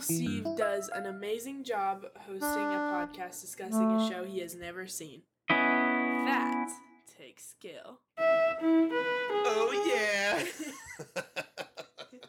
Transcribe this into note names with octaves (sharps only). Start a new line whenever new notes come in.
E3
G2
E4
E5
F5
D4
A3
B3 C#4 E4 D#5
E5
E4
B4
G#4
G#4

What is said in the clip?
Steve does an amazing job hosting a podcast discussing a show he has never seen. That takes skill. Oh, yeah.